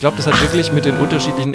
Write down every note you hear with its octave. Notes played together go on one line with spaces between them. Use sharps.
G#2 G#3
E3 G3
G#3
G#2
E3
D#3
F2 F#3
F2 G3
C3